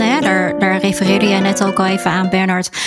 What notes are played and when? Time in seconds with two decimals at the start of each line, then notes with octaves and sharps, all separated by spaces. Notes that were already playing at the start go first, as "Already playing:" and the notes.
Already playing: F3 G#3 B3 C#4
0.22 D4
1.05 F3 B3 A4
1.26 B4
1.41 D5
1.47 C#5
1.67 D5
1.88 F5
2.24 F5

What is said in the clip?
Hè? Daar, daar refereerde jij net ook al even aan, Bernard.